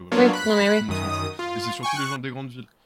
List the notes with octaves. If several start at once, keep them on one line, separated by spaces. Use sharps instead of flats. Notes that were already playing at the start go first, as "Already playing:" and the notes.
F#3 A#3 B3 D4 F4 C#5
B5 F#6 B6
F#2 D#3 D#6
F4
G5 G#5 C#6
C#6 F#6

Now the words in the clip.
oui, non, mais tout le monde s'en fout. Et c'est surtout les gens des grandes villes.